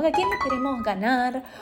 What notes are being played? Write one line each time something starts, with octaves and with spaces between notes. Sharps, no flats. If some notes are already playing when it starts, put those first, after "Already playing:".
G#5
B5
B6
C#6
D#6